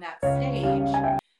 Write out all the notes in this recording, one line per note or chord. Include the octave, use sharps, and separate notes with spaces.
C#2 C#5 F5
C#3 G3 C#4 C#5 F5
G#5
E5 G5